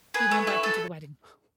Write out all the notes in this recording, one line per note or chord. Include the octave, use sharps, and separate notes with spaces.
G#4 B4
A3
E4
A4